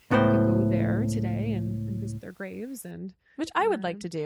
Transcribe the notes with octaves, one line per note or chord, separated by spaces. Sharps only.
C#2 A2 B3 E4 C5 G5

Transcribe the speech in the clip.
you can go there today and, and visit their graves. And which I would um, like to do.